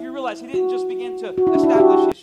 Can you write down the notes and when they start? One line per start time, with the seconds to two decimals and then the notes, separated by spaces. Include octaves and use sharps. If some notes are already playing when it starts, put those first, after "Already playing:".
Already playing: E4
0.54 F#4
1.38 F#4
1.47 E4
1.55 D4
1.63 E4
1.76 G4
1.80 F#4